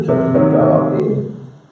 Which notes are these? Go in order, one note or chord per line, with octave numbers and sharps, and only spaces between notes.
C3
D#3 F#3
C3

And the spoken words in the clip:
bisa pencoloti